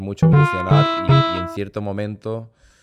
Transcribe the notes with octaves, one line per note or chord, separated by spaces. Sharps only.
E3
D3 F4
D3 E4
C#3 E4